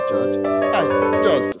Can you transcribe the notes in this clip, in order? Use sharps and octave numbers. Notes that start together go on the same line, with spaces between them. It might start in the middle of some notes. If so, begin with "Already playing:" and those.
Already playing: C5 D5
G2
D5 E5
C#5 D#5
G2 C5 D5
B4 C#5
A4 B4
C#5 D#5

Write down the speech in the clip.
church has just